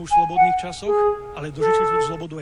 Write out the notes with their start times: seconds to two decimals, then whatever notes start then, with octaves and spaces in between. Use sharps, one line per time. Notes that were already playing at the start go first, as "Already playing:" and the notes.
0.11 G#5
0.36 F#5
0.86 G#4
1.59 A4